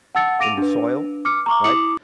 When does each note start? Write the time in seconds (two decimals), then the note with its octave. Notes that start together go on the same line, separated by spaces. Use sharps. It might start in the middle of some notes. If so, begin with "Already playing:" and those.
0.15 F#5 A5 E6 A6 C#7
0.39 F5 D6 A#6 D7 D#7 F7
0.58 D4 B4
1.25 D6 F6 C#7
1.46 A#5 C#6 D6
1.64 E4 D6 D#6 C#7 F#7